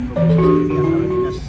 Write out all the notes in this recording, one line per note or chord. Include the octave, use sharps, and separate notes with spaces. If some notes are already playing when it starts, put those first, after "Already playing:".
Already playing: B3
E3 D5
A4
F#4
D4 G4
D3 F#4
E4
F#3 F#4
F#4